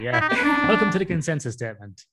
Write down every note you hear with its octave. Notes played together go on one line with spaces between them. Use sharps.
E4
D#4
G4
B4
D4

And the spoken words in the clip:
Yeah. Welcome to the consensus statement.